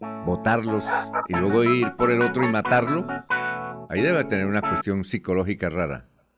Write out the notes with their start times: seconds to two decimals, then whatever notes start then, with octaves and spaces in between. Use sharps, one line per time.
0.01 A2 A3 C#4
0.67 A2 A3 C#4
1.33 B2 F#3 A3 C#4 E4 A4
1.49 C#4 F#4
1.66 E4
1.82 C#4 F#4
1.98 B2 F#3 A3 C#4 E4 A4
2.21 F#4 B4
2.42 A4 C#5
2.65 E2 B2 A3 C#4 F#4 B4
2.87 E4
3.09 C#4 F#4
3.30 E2 B2 A3 C#4 F#4 B4
3.96 C#3 A3 C#4
4.62 C#3 A3 C#4 E4 A4